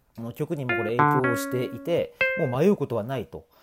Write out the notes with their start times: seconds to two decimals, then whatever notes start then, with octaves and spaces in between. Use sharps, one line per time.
0.69 F4
0.99 D3
1.24 C#4
2.21 C5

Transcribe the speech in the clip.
曲にもこれ影響していてもう迷うことはないと。